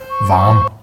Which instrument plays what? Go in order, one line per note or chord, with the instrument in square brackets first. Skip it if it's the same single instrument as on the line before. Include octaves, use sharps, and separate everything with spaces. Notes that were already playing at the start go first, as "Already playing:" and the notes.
Already playing: [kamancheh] C5
[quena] C#6
C#6